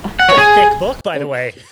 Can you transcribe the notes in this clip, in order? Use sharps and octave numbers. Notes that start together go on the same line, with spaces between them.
F#5
C#5
G#4